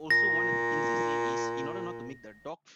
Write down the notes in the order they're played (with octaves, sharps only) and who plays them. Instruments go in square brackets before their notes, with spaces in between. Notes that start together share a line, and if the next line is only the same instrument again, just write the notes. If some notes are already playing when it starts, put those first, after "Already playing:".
[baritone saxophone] A#2 [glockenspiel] A#6